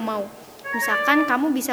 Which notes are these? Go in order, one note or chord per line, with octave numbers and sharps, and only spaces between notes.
C#5
A#5
C#5
D5